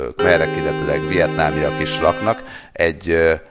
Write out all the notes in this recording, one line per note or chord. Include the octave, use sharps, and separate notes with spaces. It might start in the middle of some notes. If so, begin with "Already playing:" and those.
D#3 C4 G4 G#4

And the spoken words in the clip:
merek, illetőleg vietnámiak is laknak, egy